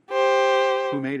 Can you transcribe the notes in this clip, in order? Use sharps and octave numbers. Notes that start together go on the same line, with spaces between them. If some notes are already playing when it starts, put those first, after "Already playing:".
G4 C5